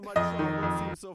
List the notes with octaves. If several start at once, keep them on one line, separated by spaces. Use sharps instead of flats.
F2 D#5
D#3
F2